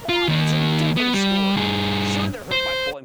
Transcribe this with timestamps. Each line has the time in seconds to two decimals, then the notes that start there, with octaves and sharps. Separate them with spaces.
0.09 F4
0.28 D#3 A#3
0.97 B3
1.14 G3
1.56 G2 G#4
2.52 C5